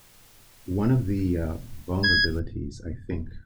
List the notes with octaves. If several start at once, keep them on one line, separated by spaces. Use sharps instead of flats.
G#6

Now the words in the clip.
one of the uh, vulnerabilities I think